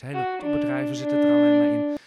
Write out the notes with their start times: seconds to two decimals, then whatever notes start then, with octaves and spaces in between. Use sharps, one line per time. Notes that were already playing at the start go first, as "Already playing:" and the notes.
0.13 F#4
0.42 D4
1.01 D4